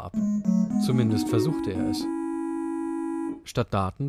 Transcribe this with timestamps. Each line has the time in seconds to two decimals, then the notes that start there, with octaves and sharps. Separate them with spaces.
0.14 A3
0.18 G#3
0.45 F#3 A3
0.70 G#3 B3
0.90 A3 C#4
1.09 B3 D#4
1.29 D#4 F#4
1.48 C#4 E4
1.75 B3 D#4
2.00 C#4 E4